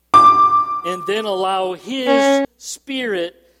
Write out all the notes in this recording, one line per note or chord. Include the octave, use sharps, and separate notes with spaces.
D6
C#4